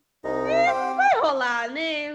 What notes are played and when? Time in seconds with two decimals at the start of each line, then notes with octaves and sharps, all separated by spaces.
0.24 C2 D#4 D#5
0.67 C4 G4 C5 G5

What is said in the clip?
Vai rolar, né?